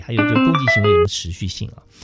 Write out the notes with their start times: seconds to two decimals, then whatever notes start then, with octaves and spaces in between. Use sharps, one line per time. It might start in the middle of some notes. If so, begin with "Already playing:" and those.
0.19 D4
0.36 C4
0.55 D6
0.68 E5
0.84 G#4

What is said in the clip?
还有就攻击行为有没有持续性啊？